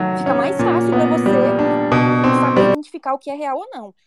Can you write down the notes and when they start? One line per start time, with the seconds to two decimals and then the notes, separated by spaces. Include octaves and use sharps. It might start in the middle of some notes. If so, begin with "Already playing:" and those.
Already playing: D#3 F#3 A3
0.26 C#4
0.59 A#2
0.92 B3
1.26 G3
1.59 D4
1.92 B2
2.24 C4
2.56 G3